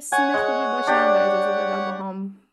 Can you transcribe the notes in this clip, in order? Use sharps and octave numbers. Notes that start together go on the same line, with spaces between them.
C#5 F#5 G#5
G#3
D4 G4